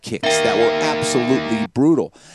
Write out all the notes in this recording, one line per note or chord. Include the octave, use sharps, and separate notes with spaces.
A#3 D#4 A#4 E5 G5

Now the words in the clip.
kicks that were absolutely brutal.